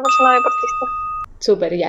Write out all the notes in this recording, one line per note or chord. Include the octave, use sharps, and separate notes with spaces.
D#6 E7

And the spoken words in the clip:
persona deportista. Súper, ya.